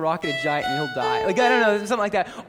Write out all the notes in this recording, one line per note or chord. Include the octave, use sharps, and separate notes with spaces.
E5
F#5
A4
A4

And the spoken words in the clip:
rock at a giant and he'll die. Like, I don't know, something like that.